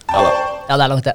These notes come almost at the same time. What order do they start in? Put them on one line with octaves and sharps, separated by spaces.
A5 G5 D5 C#6 C5